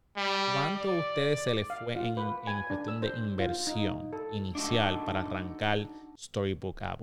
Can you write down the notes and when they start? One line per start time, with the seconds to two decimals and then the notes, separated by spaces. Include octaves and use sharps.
0.17 G3
0.76 D5
1.70 F5
1.96 F4
2.17 B4
2.47 G#5
2.70 D4
2.88 E6
3.02 C5
3.39 F4
3.67 D#4
4.13 A4
4.55 D4 D#4 F#4 A4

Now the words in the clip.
¿Cuánto a ustedes se les fue en, en cuestión de inversión inicial para arrancar? Storybook App.